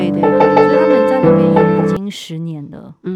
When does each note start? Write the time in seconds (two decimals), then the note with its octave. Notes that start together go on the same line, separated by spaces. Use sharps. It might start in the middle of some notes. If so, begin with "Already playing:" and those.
Already playing: G2 D3
0.23 A4
0.32 C5
0.40 A4
0.57 A4
0.73 C5
0.90 C5
1.23 G2 E3
1.56 A4
1.79 A4